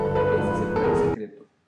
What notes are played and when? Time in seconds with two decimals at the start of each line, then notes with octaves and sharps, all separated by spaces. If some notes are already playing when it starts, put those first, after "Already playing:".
Already playing: G2 D3 F3 A4 B4
0.15 A4 B4
0.38 G#2 F3
0.76 A4
0.84 E2 C3 E3 G#4 A#4